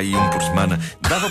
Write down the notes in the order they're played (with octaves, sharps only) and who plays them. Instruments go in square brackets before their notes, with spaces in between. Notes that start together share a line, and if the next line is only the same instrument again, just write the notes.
[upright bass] E2 E3 [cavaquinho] C5 G5 G#5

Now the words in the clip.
aí um por semana. Dava